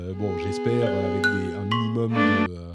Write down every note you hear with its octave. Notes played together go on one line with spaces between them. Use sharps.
B3 G#4
C5 D5
F#6
C6 C#6 B6
A3 A#3 D4 B4